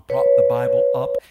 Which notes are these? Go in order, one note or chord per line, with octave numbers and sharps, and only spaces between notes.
B4 C#5